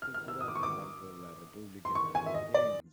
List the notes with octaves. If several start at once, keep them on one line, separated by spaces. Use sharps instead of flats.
F6
F6
E6
D#6
D6
C#6
D6
C6
C#6
G#5
E5
D#5
D5